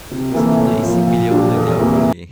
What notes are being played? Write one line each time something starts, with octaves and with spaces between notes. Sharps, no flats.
C3
E3 A#3 E4 A4
A2
F3
A#3
A#2
G3 D4 A4
E2
C3 E3 A#3 E4